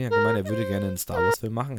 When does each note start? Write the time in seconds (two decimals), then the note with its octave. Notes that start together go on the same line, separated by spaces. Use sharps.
0.10 A#4
0.44 D#5
0.49 C5
1.12 C5
1.16 A#4